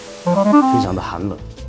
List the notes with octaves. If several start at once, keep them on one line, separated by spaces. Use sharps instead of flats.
F3
G3
G#3
D4
C4